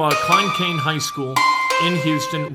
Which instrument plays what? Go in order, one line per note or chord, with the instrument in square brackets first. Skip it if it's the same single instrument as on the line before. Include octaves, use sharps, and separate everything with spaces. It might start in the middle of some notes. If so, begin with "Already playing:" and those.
[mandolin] D#5
D6
C6
C5